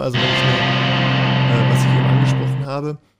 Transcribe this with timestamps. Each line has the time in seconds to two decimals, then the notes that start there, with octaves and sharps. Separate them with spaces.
0.14 C2 F3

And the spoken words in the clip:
also wenn ich eine, äh, was ich eben angesprochen habe,